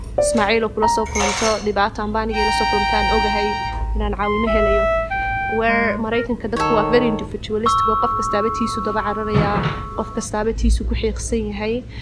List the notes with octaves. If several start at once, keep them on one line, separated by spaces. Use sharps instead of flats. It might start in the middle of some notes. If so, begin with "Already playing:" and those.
D5
A#5
G5 A#5
C6
E5
G5
G#3
A#4
D#3 A4 C#5
C#6 E6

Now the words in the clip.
ismaaciiloo kula soo kulanto dhibaato amba anigii la soo kulantaan ogahay inaan caawimo helayo where maraykanka dadku waa very individualistic oo qof kastaaba tiisu daba cararayaa qof kastaaba tiisu ku xiiqsan yahay.